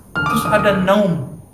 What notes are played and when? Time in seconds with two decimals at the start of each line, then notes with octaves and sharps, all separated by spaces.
0.16 F1 D#2 D3 F6
0.26 D6
0.30 D#6
0.44 F1 D#2 D3 D#6
0.59 D#6